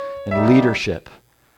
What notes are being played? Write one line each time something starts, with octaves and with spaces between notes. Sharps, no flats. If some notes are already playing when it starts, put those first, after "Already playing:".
Already playing: C#5
G3 A#3 D#4 E5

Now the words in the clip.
and leadership